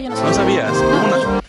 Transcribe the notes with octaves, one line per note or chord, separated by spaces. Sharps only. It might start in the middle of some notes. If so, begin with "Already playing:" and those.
A2 A3 C4 A4
G4
A#4
C3 D#3 A#3 C5
D3 G3 A#3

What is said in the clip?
no sabía. sabías. No, una- y-